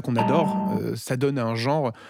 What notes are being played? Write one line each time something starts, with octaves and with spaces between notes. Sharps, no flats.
F#2 A2 G3 D#5 A5 A#5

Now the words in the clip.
qu'on adore, ça donne un genre